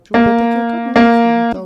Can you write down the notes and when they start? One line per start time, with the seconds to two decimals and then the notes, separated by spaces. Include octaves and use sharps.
0.14 A#3
0.96 A#3